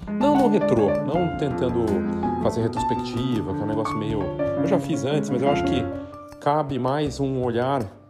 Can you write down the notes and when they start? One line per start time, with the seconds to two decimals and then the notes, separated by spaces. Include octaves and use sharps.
0.07 G#3
0.21 A5
0.25 D3
0.35 F#5
0.43 D4
0.61 G#3 D5
0.79 D3 C#5
0.88 D5
0.98 D3
1.15 F2 F5
1.33 F2
1.51 F2
1.69 F2
1.88 G#3
2.05 F2
2.23 B2 G#5
2.41 A3
2.60 B2
2.77 B2 A5
2.95 B2
3.13 B2
3.30 D3
3.48 D3
3.67 D3
3.85 D3 C#6
4.03 D3
4.21 F3 C#5
4.39 C#4 D5
4.57 C#3
4.75 C#3
4.93 C#4
5.11 G#3
5.28 C#3
5.46 F2 F5
5.64 C#4